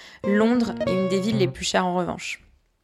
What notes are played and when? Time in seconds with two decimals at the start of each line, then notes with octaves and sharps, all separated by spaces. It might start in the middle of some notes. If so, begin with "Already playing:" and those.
0.24 A#3 C5
0.40 A#3
0.55 A#3
0.71 A#2
0.81 D#5
0.86 C3 C#5
1.01 C3
1.17 F#3
1.32 C3